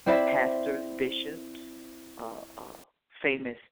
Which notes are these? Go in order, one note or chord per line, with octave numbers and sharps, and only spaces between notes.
C4 E4 C5 D5 E5 B5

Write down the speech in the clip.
pastors, bishops, uh, famous